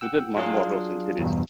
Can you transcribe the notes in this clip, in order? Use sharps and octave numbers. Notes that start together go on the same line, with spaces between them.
F#5 G5 E6
F#3 D4 F4 G#4 F5
E2 G2 B2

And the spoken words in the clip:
Вот этот вопрос интересен.